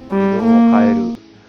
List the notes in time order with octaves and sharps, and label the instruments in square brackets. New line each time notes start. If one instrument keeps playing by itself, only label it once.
[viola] G3
A#3